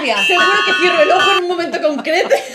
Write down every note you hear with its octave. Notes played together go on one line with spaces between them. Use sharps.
A6 E7 F7 G7
C#6 D#6 F#6 A6 A#6
F#6
C#6
D6 F#6 A6 E7 G7